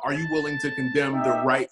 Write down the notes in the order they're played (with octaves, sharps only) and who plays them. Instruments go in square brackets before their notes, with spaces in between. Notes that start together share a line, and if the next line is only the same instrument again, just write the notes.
[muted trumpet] A5
[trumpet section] D#4 G4 E5